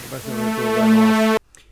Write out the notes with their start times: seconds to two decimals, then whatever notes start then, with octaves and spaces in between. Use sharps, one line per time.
0.22 A3
0.52 A3